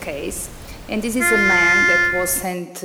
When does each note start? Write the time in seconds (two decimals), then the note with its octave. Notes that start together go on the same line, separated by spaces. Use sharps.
1.21 F4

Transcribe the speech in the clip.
case, and this is a man that was sent